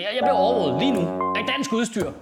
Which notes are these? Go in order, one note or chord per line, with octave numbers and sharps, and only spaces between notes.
F#2 D5 F#5 G#5
C6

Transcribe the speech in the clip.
Jeg, jeg bliver overvåget lige nu af dansk udstyr.